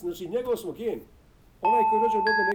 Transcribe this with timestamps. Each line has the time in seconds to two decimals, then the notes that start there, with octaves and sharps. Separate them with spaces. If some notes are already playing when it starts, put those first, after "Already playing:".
1.65 A5
2.27 G#6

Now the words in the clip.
znači njegov smo gen. Onaj koji je rođen Boga ne